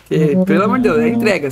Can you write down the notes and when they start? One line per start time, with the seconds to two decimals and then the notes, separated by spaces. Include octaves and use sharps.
0.15 E3
0.32 F#3
0.46 G3
0.63 G3
0.79 B3
0.94 A#3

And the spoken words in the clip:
Que, pelo amor de Deus, é entrega.